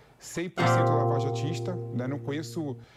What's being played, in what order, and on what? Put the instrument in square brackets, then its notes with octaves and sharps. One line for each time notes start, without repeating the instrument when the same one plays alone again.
[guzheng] A#2 C4 G4 F5 F#5